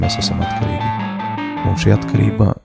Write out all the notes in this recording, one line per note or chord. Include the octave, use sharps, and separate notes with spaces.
A2 F5
G3
A2 G5
D4
A2 A5
G3 A#5
A2 A5
D4 A#5
E2 A5
E3
C#4
A3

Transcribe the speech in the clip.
mēs esam atkarīgi. Un šī atkarība